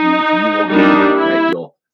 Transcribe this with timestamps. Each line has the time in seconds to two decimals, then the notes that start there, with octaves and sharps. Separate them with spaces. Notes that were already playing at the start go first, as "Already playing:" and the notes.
Already playing: D#4
0.69 G3 A#3 D4 D#4
1.18 E4